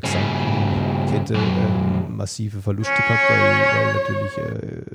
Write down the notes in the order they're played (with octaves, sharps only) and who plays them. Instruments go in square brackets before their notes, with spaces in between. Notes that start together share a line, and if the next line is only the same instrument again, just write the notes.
[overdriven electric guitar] G2 C#3
B1 F#2
[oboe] C#4 [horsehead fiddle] C#5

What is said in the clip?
gesamten Kette äh, massive Verluste gehabt, weil weil natürlich äh,